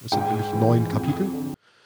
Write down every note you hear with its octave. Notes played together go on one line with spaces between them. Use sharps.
G#2 G5
E3
F2
D3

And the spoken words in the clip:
Es sind nämlich neun Kapitel.